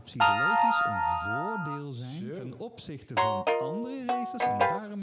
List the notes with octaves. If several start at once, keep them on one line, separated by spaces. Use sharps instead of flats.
F5 A5 A#5 D#6 F6
F#4 C#5 A#5 C6
F4 A#4 D#5
F#4
B2 B3
G4 B4 F5 A5